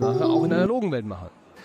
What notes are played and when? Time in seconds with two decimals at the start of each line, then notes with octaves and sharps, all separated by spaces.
0.02 B2 G4
0.14 F#4
0.24 E4
0.35 F#4
0.47 F#3 A#3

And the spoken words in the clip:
mache, auch in der analogen Welt machen.